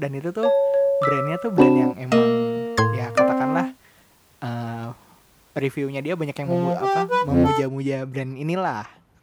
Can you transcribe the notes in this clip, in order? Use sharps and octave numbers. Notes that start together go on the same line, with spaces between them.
C#5 A5
C#5
D6 E6 B6
C4 D4 F#4 A5 B5 E7
A#3 D#5 E5
A2 C6 G#6
C4 D5
F3
G4
B4
F2
A4